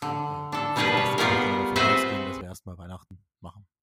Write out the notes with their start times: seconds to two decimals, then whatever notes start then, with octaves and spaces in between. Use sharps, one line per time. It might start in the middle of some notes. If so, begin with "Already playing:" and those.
0.02 D3
0.52 D4 A4
0.76 B2 G3 D4 G#4 A#4 B4
0.97 C#5
1.18 G3 B3 F4 F#4 G#4 A#4
1.76 C4 F#4 G#4 B4 C5 E5